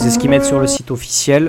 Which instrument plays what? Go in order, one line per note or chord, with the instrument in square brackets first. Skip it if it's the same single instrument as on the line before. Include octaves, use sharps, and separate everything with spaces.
[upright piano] A#3
B3
C#4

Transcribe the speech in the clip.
C'est ce qu'ils mettent sur le site officiel.